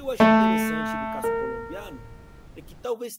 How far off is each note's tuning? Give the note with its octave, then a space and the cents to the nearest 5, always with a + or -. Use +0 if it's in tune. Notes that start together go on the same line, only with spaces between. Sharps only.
A3 +5
A#4 -25